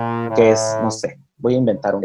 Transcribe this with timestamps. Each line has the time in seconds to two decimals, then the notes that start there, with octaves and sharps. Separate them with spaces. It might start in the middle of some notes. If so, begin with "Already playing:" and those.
Already playing: A#2
0.29 A2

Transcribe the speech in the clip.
que es, no sé, voy a inventar un...